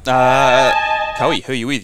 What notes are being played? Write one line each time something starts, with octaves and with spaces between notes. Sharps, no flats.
D#5 G#5 A5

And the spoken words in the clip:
Uh, Coe, who are you with?